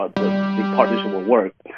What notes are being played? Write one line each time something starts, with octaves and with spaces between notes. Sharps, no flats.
G3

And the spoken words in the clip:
the, the partnership will work.